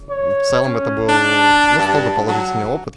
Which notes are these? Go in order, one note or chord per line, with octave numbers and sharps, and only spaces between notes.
C#5
C#4
D4 A5
G2
F#3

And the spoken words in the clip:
в целом это был, ну, строго положительный опыт.